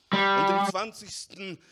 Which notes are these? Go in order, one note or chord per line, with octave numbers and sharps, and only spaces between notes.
G3